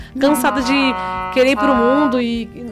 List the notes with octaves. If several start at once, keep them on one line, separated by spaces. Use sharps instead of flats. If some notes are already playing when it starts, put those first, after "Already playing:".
F#3
G#3
F#3
G#3
F#3
G#3